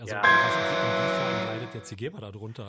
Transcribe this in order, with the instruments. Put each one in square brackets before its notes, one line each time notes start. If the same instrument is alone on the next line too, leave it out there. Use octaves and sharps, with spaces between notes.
[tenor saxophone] E3 [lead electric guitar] F#3 A#3 [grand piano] C6 G6 G#6